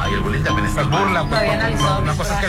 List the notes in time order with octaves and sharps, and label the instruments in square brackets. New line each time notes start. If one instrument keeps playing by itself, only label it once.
[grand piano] A2 [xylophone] C6
[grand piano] G#2 [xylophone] C6
[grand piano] G2 [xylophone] B5
[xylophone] E5
[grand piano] F#2
G2
[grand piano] F#2 [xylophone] C6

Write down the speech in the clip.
Ay, el bullying también está Pues burla, No pues, analizado no- una cosa es que